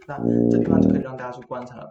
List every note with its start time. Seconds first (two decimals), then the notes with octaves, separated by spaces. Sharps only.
0.19 A#1
0.65 D#1